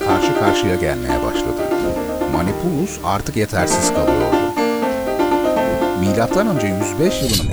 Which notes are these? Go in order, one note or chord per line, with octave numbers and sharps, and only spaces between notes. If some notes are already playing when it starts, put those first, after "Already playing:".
G4
D4 F4
D4 F4
D#4 G4
D4 F4
D4 F4
D4 F4
D#4 G4
D4 F4
C4 D#4
A#3 D4
C4 D#4
D4 F4
D4 F4
D#3 G3
D#3 G3
F3 A3
A#3 D4
C4 D#4
D4 F4
D#4 G4
D4 F4
A#3 D4
A3 C4
D#4 G4
D4 F4
D4 F4
C4 D#4
A3 C4
D4 F4
C4 D#4
D4 F4
D#4 G4
D#4
D4 F4
C4 D#4